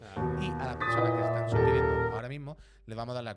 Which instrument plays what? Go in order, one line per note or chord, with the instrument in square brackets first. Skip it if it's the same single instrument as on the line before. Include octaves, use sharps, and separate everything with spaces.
[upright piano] D#2 B2
[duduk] A#2 [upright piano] D#6 A6 B6
[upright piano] E4 B4 D#5
E5
[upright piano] D#1 G4 A4 [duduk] A#4